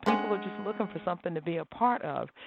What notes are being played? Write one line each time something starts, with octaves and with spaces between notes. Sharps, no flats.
D3 G#3 C4 C#4 F#5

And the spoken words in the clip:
People are just looking for something to be a part of